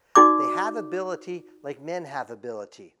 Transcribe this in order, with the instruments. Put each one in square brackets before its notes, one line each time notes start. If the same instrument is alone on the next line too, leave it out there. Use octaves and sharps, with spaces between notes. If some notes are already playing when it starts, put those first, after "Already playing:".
[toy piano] D#4 F#4 D5 D6